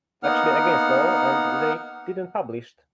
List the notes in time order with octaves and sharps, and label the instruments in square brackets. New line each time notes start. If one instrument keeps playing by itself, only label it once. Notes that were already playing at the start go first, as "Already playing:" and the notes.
[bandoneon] A#3 B3 D#4 F#5 F6